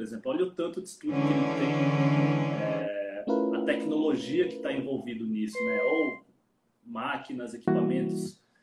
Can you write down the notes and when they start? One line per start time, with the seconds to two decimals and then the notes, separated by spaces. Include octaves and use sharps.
1.10 D3 E3 G#3 C#4
3.27 A3 C#4 E4 F4 A#4 B4
5.56 B4 C6
7.67 E3 G3 A#3 E4 F#4